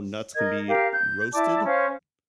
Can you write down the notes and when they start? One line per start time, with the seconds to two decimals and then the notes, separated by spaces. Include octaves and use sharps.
0.34 A#4 D#5 G#6
0.68 G4 A#4 F5
0.93 G6
1.33 E4 D5 A5 D6
1.65 C#4 C5 F5